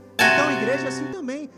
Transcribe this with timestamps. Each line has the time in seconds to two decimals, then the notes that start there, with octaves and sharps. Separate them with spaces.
0.19 C3 F#4 G#5 A5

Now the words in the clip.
Então, igreja é assim também.